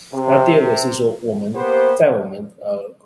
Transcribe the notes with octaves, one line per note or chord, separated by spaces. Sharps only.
C3
A#3 B3 G4 C5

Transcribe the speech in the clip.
那第二个是说，我们在我们呃